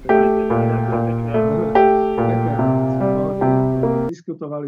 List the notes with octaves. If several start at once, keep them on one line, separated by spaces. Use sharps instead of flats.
A3 G4
A#2
A#2
A3
A3 G4
A#2
C3
G3
C3 G4
A#3